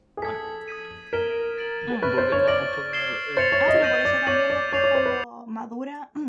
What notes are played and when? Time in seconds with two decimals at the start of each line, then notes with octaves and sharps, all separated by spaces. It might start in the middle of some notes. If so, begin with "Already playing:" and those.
0.17 G#4
0.22 A4 D#6 G#6 B6
0.68 D#6 G#6 B6 D#7
1.13 A#4 G#6 B6 E7 G7
1.58 A6 D7 F#7
2.02 B4 C#6 F6 A6
2.18 C5
2.32 C#5
2.48 D5 F6 A#6 D7 F#7
2.93 G#6 C7 E7 G7
3.37 C5 A6 C#7 F7
3.52 C#5
3.68 D#5
3.82 D#5 G6 A#6 D#7 F#7
4.05 D5
4.27 C#5 D6 G6 A#6 D#7 F#7
4.50 D5
4.72 C#5 G6 C7 F7
4.84 C#5
4.95 C5
5.06 B4